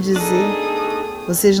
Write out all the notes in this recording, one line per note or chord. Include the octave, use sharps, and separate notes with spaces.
D4 D#4 G#4 A4 D#6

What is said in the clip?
dizer: Vocês